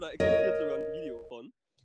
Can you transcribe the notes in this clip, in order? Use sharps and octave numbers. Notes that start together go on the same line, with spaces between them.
A#4 C#5 D#5